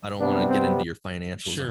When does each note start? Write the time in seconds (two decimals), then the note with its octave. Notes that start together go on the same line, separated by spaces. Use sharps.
0.18 C3 G3 B3 D4
0.47 C4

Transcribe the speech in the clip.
I don't want to get into your financials Sure.